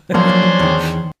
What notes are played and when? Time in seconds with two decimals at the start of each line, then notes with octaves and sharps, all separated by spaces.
0.14 F3 F#3 A#3 C#4 D4 C5
0.60 E2 D#3